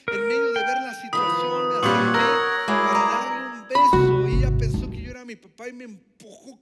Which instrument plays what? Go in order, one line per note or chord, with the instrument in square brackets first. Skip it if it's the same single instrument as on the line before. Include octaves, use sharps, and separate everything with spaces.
[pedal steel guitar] A#4
G5
[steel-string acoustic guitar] D#3 F3 B3 [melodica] B5 [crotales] D#6
[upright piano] A#2 G3 [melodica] C#5 F#5 [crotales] F#7
[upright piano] A#4 [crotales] E6 G#6 A#6
[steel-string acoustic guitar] G#3 F#4 C#5 [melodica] E4 G#4 D6
[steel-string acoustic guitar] G2 A#5
[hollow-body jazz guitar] B5
[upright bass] D#2 C3 [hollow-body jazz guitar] F#4
[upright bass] G#1 C3
D#2